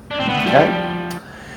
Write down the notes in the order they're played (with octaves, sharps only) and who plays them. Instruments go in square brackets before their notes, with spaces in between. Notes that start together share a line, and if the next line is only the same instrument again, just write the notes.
[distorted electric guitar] D4
C4
B3
A3
[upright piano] F3 [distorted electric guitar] G3